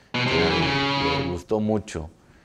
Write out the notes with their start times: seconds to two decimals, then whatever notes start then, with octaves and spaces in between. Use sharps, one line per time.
0.15 B2
0.27 C3
0.38 F#2
0.50 E3
0.62 C#3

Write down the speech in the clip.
que le gustó mucho.